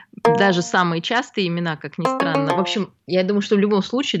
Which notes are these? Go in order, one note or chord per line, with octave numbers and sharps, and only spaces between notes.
A#3
C4
C#4
C#4
F3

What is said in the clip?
даже самые частые имена, как ни странно, в общем, я думаю, что в любом случае